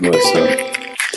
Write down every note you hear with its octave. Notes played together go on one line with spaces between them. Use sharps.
B4
G4
C4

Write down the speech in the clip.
was, um,